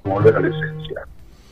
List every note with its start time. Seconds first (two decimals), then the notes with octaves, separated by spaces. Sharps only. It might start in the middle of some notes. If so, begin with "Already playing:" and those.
0.05 G#2
0.11 A2
0.16 G#2
0.21 D#3